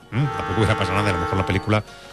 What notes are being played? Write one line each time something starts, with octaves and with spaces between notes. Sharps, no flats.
D#3 G4 A4